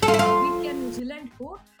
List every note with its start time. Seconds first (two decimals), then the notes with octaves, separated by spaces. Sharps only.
0.03 A4
0.08 F4
0.14 E4
0.19 F4